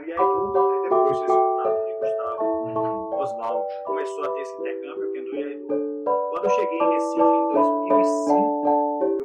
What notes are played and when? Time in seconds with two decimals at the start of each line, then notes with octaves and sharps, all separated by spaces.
0.17 G4 C#5 F#5 B5 D6
0.54 G4 C#5 F#5 B5 D6
0.91 F#4 A4 E5 G5 D6
1.28 F#4 A4 E5 G5 D6
1.65 A4 C#5 E5
2.01 A4 C#5 E5
2.38 E4 A4 E5 A5 C#6
2.75 E4 A4 E5 A5 C#6
3.12 B4 D5 G5
3.49 B4 D5 G5
3.85 G4 B4 E5 B5 D6
4.22 G4 B4 E5 B5 D6
4.58 E4 G4 B4
4.96 E4 G4 B4
5.32 D4 A4 C#5
5.69 D4 A4 C#5
6.06 B4 D5 F#5 B5
6.43 B4 D5 F#5 B5
6.80 E4 B4 D5 A5 D6
7.17 E4 B4 D5 A5 D6
7.54 D4 A4 C#5 E5 B5
7.90 D4 A4 C#5 E5 B5
8.27 D4 A4 D5 F#5 A5
8.63 D4 A4 D5 F#5 A5
9.00 E4 G4 C#5